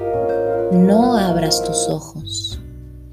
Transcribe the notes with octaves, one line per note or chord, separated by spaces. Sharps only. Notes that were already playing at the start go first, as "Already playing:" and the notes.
Already playing: A#3 F4 A#4 D#5
C#4
F4 A#4
A#3
D#4 F#4 A#4
F3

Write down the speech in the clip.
No abras tus ojos.